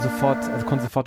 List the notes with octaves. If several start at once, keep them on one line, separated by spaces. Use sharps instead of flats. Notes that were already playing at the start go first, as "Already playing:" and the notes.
Already playing: A#3 D4
A3
D4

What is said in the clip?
sofort, also konnte sofort